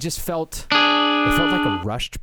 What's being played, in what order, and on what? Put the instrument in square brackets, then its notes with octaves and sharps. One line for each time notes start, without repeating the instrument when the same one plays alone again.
[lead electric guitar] D4 G#4